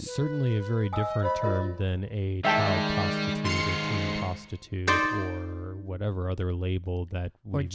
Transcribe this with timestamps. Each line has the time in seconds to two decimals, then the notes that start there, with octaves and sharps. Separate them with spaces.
0.06 B4
0.93 D#5 G#5 D#6 E6
1.24 C5 D#5 B5
1.42 F4 A#4 D5 D#5
2.45 D#3 G3 G#3 E5 G5 A5
3.45 G#2 F5 C6 C#7
4.87 D#4 C5 D5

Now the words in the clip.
Certainly a very different term than a child prostitute or teen prostitute or whatever other label that Or used.